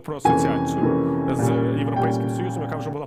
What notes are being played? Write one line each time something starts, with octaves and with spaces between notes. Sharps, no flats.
F2 C3 E3 A#3 C#4 G#5
F2 C3 E3 A#3 C#4
A#2 G3 C#4
A#2 G3 C#4 G5